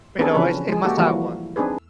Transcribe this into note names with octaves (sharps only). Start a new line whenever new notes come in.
B3 C4 D4 G#4 A4
C#3 E3 F3 C#4 D4 B4
G#3 G#4
A#3 F#4 G4 A4
E3 F3 G3 A#3 E4 F#4
C4 D4 D#4 G#4 B4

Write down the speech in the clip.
Pero es, es más agua.